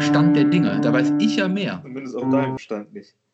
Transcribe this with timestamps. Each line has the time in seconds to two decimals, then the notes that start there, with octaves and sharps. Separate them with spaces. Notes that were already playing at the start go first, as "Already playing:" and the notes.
Already playing: D3
0.67 D3
2.21 C3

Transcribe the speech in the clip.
Stand der Dinge. Da weiß ich ja mehr. Zumindest auf deinem Stand nicht.